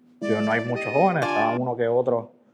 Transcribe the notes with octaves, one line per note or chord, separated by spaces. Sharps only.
G#3 E4 D5
G4 D#5
D4 F4 G#5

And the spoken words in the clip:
yo no hay muchos jóvenes, estaban uno que otro